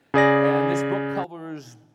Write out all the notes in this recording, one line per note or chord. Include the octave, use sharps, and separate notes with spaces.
C#3 G#4 D5 A#6